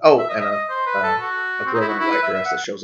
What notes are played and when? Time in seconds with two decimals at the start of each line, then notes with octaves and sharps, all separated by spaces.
0.18 E5
0.30 D#5
0.36 E5
0.41 D#5
0.52 D#5
0.69 C5
0.86 B4
1.03 A4
1.20 F#4
1.66 C4
1.74 D#4
1.81 E4
1.89 F#4
1.99 E4
2.11 B4
2.23 E5
2.34 E5
2.45 F#5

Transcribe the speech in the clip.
oh, and a uh, a girl in a white dress that shows